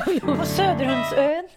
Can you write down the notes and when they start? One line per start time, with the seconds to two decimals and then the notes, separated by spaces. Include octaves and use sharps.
0.23 F#2 A2 D3 A3 G4
0.87 D#5 E5 B5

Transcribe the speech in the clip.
På Söderhundsön,